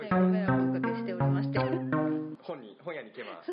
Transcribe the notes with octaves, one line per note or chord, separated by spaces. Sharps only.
F#3
C3
A#3
C#3
C3
D#3